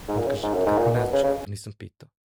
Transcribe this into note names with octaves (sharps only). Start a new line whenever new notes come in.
G#2
A#2
C#3
G#2
F#2
G#2
A#2
B2
C#3
C#3